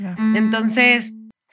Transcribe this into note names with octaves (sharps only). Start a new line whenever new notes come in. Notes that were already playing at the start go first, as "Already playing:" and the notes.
A3